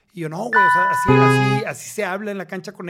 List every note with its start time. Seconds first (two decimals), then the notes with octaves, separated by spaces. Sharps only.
0.53 B5 F#6 A6
1.08 C3 G#4